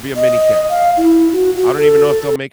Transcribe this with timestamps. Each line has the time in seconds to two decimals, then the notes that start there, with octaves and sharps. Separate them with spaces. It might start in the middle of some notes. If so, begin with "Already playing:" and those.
0.16 D#5
0.70 F5
0.97 E4
1.33 F#4
1.56 F#4
1.77 A4